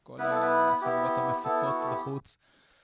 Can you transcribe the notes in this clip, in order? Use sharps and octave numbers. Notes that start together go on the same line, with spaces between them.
B3 E4 B4
A4
B4
B3 E4 G4
B3 E4 A4
F#4
A4
G4